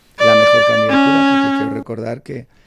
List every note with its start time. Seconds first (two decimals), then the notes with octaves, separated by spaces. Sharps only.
0.19 D5
0.90 C#4